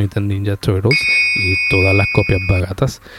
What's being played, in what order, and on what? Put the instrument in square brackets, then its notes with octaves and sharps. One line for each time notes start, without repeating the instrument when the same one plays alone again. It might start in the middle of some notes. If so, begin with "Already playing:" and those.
[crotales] C#7 D#7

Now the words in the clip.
Mutant Ninja Turtles y todas las copias baratas,